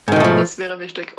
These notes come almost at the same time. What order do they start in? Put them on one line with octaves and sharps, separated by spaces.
G#2 D#3 B2 A3 F3